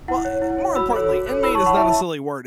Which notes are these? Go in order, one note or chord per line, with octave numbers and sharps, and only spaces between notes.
E4 F#5
C#5
E4
C#5
F#4 B5 E6
A4 C#5
F#4
A4 C#5
E4 B5 E6
A5 C#6
C#5
F#5 B5
E4 E5 A5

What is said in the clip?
Well, more importantly, inmate is not a silly word.